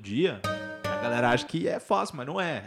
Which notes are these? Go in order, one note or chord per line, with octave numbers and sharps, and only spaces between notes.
D#4
D4